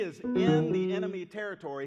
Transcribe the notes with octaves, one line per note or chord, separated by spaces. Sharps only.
B3
F#3
D#3
E3
F#3